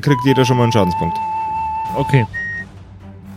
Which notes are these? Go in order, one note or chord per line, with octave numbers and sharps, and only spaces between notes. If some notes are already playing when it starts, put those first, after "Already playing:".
B5
A5
A#6